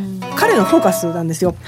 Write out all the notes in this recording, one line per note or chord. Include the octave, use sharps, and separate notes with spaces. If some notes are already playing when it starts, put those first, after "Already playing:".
B3
C#4
D#4
C#5
E5